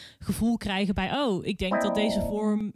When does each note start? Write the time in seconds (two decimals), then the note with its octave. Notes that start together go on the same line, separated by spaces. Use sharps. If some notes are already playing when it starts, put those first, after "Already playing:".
1.71 A#3 C4 E4 D5 D#5 A5
2.37 G#3